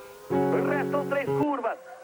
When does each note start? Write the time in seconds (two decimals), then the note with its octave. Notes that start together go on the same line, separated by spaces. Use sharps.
0.30 C#3 F#3 C#4 F#4
1.27 C#3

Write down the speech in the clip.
Restam três curvas.